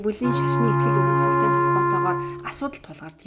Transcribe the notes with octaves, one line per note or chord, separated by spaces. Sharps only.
C#3 F4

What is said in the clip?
бүлийн шашны ихтгэл үнэмсэлтэй холбоотойгоор асуудал тулгардаг